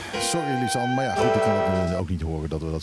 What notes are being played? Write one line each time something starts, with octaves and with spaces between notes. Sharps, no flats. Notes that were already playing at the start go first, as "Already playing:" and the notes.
F4 A#4 B4 G5
G3 G4 A4 B4 E5